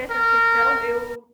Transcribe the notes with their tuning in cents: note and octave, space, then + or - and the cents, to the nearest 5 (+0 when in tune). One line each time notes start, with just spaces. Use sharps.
A#4 -20